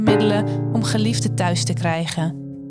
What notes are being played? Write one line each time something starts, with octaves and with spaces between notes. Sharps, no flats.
A#2 D3 D4 G4 G#4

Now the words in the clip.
middelen om geliefden thuis te krijgen.